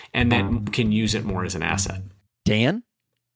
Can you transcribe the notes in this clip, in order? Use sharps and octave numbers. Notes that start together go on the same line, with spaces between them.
F#2
G#2
G2
G#2
D#3
A2
G#2
G2
F#2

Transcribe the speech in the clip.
and that can use it more as an asset. Dan?